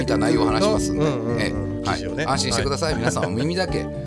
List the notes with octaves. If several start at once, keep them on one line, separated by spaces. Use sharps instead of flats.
D4 F#4